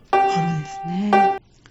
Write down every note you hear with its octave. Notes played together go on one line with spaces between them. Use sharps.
G4
G4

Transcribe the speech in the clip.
ある,、んですね。